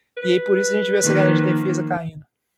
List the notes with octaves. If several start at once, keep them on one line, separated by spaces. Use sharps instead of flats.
B4
D#3 F3 A#3